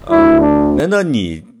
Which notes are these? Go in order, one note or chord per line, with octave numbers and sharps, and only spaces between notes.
D2 D3 E4
D4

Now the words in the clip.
嗯，难道你